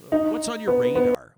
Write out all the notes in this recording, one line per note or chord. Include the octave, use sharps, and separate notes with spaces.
D#4
B3
B3